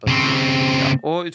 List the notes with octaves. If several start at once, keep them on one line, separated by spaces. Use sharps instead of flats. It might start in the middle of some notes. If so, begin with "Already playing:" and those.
C#3 C4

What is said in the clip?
på den tiden, da. Ja, og ut